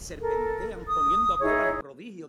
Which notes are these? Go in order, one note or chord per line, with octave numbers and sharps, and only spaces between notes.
A4 A#4
D#6
D#4 E4 G#4 C#5